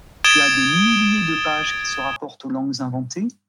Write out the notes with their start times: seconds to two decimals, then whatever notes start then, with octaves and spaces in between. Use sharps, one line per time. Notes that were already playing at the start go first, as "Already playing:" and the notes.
0.24 D#6 G#6 A6 D7 E7 G7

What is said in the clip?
tu as des milliers de pages qui se rapportent aux langues inventées,